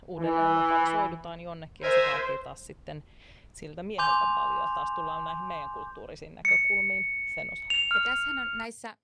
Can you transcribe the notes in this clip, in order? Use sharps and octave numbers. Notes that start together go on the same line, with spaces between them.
E3
A#4 C5 E5 G#5
G#5 C6 D6 G6 F7
C#7
F7
F6